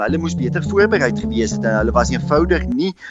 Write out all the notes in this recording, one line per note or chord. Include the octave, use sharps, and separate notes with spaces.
F2 F3
D3
F2 G#3
A3
D3 B3
G#3
D2 A3
C#3 G#3
C#2 G#3
F3
C#3 F3
F3
C#2 F#3